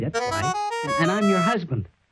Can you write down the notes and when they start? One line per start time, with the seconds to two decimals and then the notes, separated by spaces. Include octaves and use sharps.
0.15 A#3
0.20 B3
0.31 E4
0.42 F#4
0.54 G#4
0.71 A#4
0.87 C#5
1.04 D#5
1.21 E5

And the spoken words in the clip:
that's why. And, and I'm your husband.